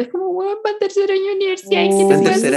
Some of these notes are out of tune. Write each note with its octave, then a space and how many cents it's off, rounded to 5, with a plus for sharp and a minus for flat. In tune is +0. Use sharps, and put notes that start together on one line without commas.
G3 +0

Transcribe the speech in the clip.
Es como, bueno, va en tercer año de universidad, ¿en qué te En puede tercer